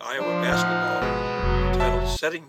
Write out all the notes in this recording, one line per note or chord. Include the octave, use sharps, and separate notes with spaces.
F3 D4
A2 D#4 F#5 F6
G#1 B2 G#3 B3
F1 G#2 F#3
E5 A5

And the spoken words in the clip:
Iowa basketball entitled "Setting